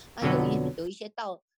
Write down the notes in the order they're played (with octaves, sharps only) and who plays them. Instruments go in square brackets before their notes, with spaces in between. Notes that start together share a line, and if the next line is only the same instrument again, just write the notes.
[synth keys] F2 B2 D3 F#3 B3